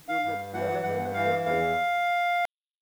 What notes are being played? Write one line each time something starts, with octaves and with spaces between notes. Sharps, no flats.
F5
G2
E3 F#5
G2 F#5
E3 F5
E2 F5